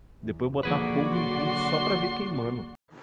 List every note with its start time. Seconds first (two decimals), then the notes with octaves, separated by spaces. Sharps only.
0.22 E2
0.63 B1 D3 F3 A#3 F#4 G#4 B4 D5
1.11 A#2 D3 F#3 C6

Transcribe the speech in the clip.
Depois botar fogo em tudo só pra ver queimando.